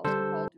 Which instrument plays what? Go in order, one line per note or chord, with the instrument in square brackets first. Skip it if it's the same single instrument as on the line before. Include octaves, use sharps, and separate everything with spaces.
[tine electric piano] D3 G3 D4 A4 C5